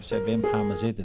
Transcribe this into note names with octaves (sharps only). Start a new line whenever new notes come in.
A#4
G#4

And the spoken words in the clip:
En zei: Wim, ga maar zitten.